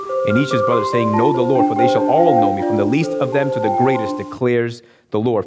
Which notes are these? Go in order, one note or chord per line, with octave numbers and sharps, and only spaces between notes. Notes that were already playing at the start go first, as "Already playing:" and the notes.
Already playing: G4 D6
C5
G4 F6
C5 D6
G4 C6
D5 C6
F4 A5
C5
D4 G5
G4 C5 G5
D4 A5
G5
F4 C5 F5
G5
D4
F4 D5
D4
A4 C5
G4
A5
C5 A5
A5
F4 G5
G5
C5 A5
C6
D4